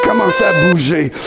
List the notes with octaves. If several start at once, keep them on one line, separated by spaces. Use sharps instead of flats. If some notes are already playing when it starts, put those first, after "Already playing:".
Already playing: B4
C5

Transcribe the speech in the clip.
commencé à bouger.